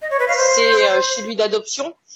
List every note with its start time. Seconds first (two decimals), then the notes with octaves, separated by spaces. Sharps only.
0.02 D#5
0.11 C#5
0.19 B4
0.28 F5
0.37 C5